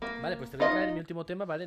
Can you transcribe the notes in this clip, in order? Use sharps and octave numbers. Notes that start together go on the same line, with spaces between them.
A#3
D#4 F4 D#5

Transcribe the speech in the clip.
vale, pues te voy a traer mi último tema, ¿vale?